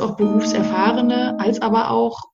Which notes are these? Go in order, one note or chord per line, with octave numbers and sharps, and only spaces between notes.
A3 A#3 D#4 D#5